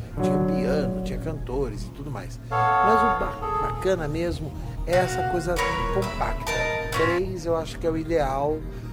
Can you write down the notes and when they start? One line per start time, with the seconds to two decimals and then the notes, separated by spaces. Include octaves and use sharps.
0.17 D3 F#3
2.51 B3 A4 C#5 F5
3.42 G#4 A4
4.93 F#4 F5
5.56 E4 A#4 B4 C#5
6.02 E5 B5
6.47 D#4 A#4 A5
6.92 C4 C#4 F4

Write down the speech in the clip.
Tinha piano, tinha cantores e tudo mais. Mas o bacana mesmo é essa coisa compacta. Três eu acho que é o ideal.